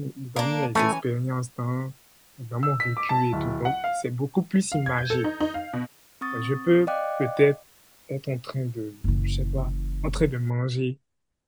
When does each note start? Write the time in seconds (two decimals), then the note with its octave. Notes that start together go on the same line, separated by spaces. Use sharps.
0.36 A#3 D4
0.75 E3 A3 C#4 G#5
2.63 E6
2.80 B6
2.97 D6
3.09 A5
3.33 D1
3.65 F#5
3.84 F5
4.72 F5
4.86 G#6
4.98 G6
5.10 A4
5.24 D#4
5.40 D#4
5.54 F5
5.73 B2
6.21 C4 C#6 D#6 A6
6.87 D5 D#5 F5 G5 D6 F#6
9.04 F#1 E3